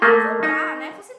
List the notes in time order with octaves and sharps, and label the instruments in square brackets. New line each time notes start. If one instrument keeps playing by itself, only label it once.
[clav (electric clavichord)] A3 A#3 [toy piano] A#4
[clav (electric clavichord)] D#4